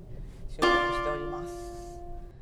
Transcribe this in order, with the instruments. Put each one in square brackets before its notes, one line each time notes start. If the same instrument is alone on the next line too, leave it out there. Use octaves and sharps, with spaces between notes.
[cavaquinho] F4 D5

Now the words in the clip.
収録しております。